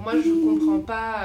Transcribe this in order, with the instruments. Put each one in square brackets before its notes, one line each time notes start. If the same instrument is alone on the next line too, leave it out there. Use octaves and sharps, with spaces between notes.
[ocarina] D#4
E4
D#4
D#4